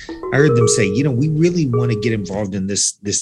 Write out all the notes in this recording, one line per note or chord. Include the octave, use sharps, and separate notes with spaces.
E4
F#4
G#4
A#4
G#4
G#4